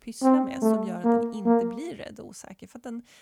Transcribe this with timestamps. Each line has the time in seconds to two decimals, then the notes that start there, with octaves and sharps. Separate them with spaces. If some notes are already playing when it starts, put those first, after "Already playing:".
0.22 C4
0.62 A3
1.04 A#3
1.46 A#3